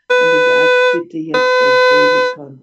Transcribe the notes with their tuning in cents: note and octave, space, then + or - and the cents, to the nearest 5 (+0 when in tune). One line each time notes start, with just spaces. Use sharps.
B4 +20
B4 +40